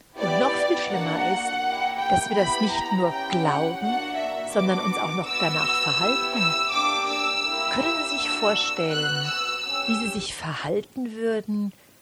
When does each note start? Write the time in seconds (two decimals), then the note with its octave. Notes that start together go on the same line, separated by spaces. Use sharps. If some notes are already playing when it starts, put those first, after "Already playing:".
0.17 B3 E4 G4 D5
0.89 A#3 D4 F#4 F#5
1.62 A#3 E4 G4
1.98 G5
2.35 B3 E4 G4 B5
2.71 A#5
3.07 C#4 E4 G4 G5
3.43 F#5
3.81 A#3 D4 F#4 F#5
4.16 E5
4.53 B3 D4 F#4 D6
5.26 B3 F#4 E6
5.98 B3 E4 G4
6.35 E6
6.71 A#3 D4 G4 D6
7.08 E6
7.44 A#3 E4 G4
7.80 E6
8.16 A#3 D4 F#4
8.89 B3 F#4 F#6
9.26 E6
9.62 C#4 G4 E6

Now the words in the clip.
Und noch viel schlimmer ist, dass wir das nicht nur glauben, sondern uns auch noch danach verhalten. Können Sie sich vorstellen, wie Sie sich verhalten würden,